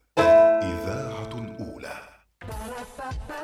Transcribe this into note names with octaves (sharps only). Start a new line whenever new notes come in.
A3 E4 C5 A5